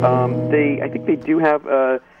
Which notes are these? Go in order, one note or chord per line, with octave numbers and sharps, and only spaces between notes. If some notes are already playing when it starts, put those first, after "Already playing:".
Already playing: B2 E3 A#3 G#4
A#3
D#4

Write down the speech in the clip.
Um, they, I think they do have a,